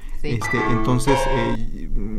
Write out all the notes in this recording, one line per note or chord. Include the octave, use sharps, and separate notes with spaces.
D6 B6
A2
C#3 C5 A#5